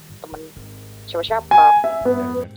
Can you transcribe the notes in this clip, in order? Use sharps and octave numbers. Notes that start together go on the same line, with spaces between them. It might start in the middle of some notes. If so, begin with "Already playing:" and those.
G#5
E5
B3